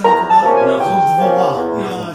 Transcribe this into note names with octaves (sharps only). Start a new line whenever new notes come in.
E2 A#5
A5
C3 F3 A#3 C#4
G#5
E2 G5
C3 F3 A#3 C#4
E2